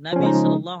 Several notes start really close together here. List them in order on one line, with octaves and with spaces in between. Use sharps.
F3 C#4 C#3 G#3 D#4